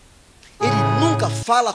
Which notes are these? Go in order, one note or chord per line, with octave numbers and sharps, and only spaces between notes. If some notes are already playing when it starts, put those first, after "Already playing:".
A2 C#3 G#4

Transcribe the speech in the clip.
Ele nunca fala